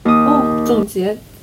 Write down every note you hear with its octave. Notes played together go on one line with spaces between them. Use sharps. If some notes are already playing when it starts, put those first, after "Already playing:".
D#2 D#6